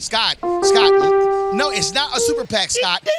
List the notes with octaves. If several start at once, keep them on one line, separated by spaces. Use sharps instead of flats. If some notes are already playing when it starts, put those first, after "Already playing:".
F4
G4
G4
G4
A#4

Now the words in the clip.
Scott. Scott. No, it's not a super PAC, Scott.